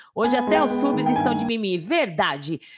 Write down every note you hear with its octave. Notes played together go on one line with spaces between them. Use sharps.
B3 G#5
G#3
G5
B3
D#3
G5
G2 G#5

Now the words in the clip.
Hoje até os subs estão de mimimi, verdade,